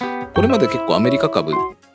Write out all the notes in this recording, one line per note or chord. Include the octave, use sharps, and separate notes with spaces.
B3 G4
F#2 G4 G5 C#6
E4 C5 E5
C#5
F#4 C6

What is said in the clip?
これまで結構アメリカ株